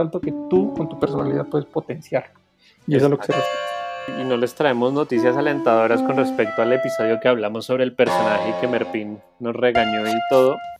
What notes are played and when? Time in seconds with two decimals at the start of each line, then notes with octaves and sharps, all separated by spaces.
0.23 D4
0.56 C#4
0.77 E4
1.02 G#4
1.19 D4
3.31 C5 D5 F5 C#6 G#6 F#7
5.15 E4
5.92 C4
6.44 E5
8.06 F2 F4 C#5
9.75 F5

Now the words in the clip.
alto que tú con tu personalidad puedes potenciar. Y eso es a lo que se refiere. Y no les traemos noticias alentadoras con respecto al episodio que hablamos sobre el personaje y que Merpin nos regañó y todo,